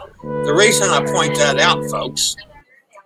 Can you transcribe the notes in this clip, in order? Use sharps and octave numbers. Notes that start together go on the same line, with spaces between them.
D2 B4